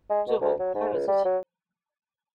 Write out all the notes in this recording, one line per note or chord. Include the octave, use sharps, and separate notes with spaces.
G#3
B2
D2
F#3
G#2
C#2
G3
F#3